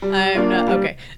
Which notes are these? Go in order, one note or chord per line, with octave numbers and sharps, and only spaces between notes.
G3
A#3 D4 F4
G3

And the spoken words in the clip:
I'm not okay.